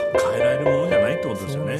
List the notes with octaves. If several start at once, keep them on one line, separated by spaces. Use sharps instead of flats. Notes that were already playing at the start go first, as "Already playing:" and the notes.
Already playing: D5
C5
D5
C5
D5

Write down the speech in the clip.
変えられるものじゃないってことですよね。